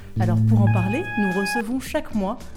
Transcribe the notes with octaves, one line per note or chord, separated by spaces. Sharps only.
A2
G#5